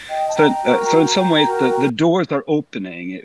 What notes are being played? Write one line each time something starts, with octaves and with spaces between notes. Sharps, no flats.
D#5 G5
A5
G5 A#5
F#4 A#4
F#4 A#4